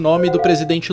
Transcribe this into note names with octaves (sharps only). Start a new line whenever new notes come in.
C5
F#4
F#5
A4
F5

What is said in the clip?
nome do presidente